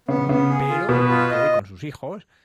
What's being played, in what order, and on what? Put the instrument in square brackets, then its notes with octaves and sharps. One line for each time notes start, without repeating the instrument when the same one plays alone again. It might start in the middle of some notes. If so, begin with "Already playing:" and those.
[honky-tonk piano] C#3 [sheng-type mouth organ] B3
[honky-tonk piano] C#3 [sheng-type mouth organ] B3
[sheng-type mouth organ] G#4
F4
[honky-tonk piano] B2 [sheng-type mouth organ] B4
[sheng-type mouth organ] F4
D#5